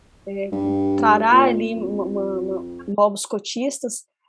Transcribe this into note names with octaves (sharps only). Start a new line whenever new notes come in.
G2
A#2
F2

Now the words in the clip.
é, trará ali uma, uma, novos cotistas